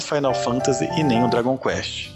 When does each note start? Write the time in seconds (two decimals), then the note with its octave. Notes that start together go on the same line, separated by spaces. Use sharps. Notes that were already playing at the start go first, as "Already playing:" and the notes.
0.24 G5
0.29 C3 D5 F5
0.49 C3
0.59 E5 G5
0.70 C3
0.89 F3 A5
1.02 G5
1.09 C3
1.15 F5 A5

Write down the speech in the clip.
Final Fantasy e nem um Dragon Quest.